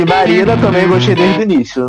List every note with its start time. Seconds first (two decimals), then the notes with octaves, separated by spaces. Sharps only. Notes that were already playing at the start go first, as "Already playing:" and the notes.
0.08 G#4 A5
0.26 A3
0.46 E2 A#2
0.72 F3
0.93 B2
1.17 D#4 B4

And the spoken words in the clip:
E Marina também eu gostei desde o início.